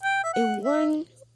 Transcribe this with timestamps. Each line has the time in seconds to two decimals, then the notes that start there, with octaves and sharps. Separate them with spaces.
0.03 G5
0.24 E5
0.34 F#5
0.64 E5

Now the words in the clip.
in one